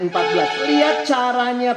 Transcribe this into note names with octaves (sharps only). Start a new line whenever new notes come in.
A4 F#5 G#5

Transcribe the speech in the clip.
14. Lihat caranya